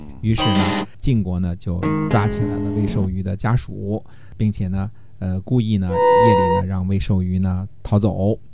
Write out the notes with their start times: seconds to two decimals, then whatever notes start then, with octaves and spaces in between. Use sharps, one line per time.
0.38 D#3 C5 B5
0.56 G3 G#3 D4
1.83 F#1 B2 D#3 G#3
2.11 F#1 G#3
2.37 D#1 D4
2.87 C#2 F3 A3
5.92 B4 A#5